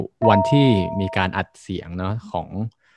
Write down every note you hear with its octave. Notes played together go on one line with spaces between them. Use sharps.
E5 A#5